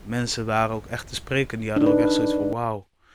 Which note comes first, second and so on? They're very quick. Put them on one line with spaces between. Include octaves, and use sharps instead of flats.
D4 D#4 B4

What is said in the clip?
Mensen waren ook echt te spreken. Die hadden ook echt zoiets van: wauw,